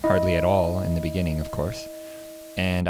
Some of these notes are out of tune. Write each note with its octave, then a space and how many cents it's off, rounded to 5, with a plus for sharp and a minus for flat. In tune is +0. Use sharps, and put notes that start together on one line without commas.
E4 -20 D#5 +0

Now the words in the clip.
hardly at all in the beginning, of course. And